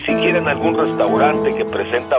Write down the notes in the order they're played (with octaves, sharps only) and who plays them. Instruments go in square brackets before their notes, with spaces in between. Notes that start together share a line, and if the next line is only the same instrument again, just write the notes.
[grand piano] E3 A3
E3 A3
A2
A2
E3
E3
A3
A2 G#3
A2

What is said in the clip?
siquiera en algún restaurante que presenta